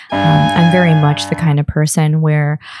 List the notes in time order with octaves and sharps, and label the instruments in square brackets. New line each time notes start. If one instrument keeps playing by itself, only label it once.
[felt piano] G2 [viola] G#5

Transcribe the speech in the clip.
Um, I'm very much the kind of person where